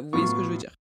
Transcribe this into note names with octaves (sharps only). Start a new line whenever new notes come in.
A2 F#3 B3 F4 C#6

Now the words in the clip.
Vous voyez ce que je veux dire?